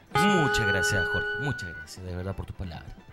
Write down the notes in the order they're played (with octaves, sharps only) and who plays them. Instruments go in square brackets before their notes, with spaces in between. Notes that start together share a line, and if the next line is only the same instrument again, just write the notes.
[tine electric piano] G#4 [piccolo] F#6